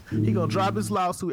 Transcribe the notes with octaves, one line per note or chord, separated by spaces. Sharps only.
A2 F#3 A3 D#4